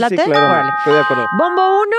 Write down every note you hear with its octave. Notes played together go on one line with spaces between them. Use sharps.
G#5 D#6 G6 A#6
C6 D#6 G6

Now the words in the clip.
late? claro. Órale. Estoy de acuerdo. Bombo 1,